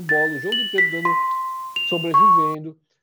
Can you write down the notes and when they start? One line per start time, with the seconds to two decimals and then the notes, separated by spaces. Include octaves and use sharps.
0.09 A6
0.52 F#7
0.78 B6
1.05 C6
1.76 F7
2.14 C#6